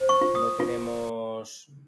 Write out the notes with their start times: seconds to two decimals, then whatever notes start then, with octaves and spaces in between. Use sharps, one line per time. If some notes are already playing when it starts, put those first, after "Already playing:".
Already playing: C5
0.09 C#6
0.21 F4
0.35 D#6
0.60 F4